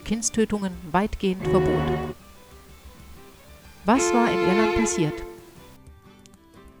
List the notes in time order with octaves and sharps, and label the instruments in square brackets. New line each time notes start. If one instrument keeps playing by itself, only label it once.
[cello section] D#2 C#3 F#4
[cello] F4 A4